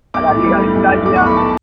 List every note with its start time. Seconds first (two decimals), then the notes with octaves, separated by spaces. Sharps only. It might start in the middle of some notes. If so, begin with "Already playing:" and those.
0.14 B1 D6
0.29 A2
0.44 G3
0.60 G3
0.75 B1
0.91 B1
1.05 A2 D6
1.16 C#6
1.21 B1
1.26 B5
1.37 A5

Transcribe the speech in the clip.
a la Liga de Italia,